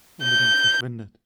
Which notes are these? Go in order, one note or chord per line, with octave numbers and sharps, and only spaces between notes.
G6